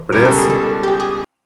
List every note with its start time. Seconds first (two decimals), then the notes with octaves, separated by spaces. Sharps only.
0.12 C#2 B2 G3 A#4
0.25 A4
0.38 G#4
0.50 A4
0.83 G4
0.88 G#4
1.00 G#4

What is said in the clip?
prece